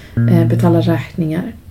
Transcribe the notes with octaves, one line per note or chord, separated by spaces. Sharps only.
A#2